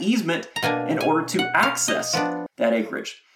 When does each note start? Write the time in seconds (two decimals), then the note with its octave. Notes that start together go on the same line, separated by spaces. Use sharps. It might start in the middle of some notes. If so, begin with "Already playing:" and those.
0.56 A#5
0.63 B2 A#3 D4 G#5
1.01 G#5
1.39 F#5
1.63 F5
1.88 D#5
2.13 F3 B3 D4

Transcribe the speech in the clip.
easement in order to access that acreage.